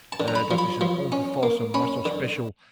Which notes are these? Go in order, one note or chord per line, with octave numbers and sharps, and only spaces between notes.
A5
D3
A#5
B5
F3
B5
F3
C#4
A#3
C#4 B5
D3